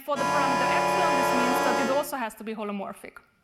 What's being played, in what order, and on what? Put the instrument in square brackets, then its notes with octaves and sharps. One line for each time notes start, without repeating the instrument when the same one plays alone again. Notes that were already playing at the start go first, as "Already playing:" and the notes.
[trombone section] F#2 D3 [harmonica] F3 C#4 F4 [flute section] D5 G#5 B5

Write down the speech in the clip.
for the parameter epsilon, this means that it also has to be holomorphic.